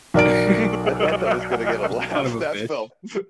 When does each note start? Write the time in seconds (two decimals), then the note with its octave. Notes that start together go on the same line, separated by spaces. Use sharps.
0.14 B1 A#4 D5 D7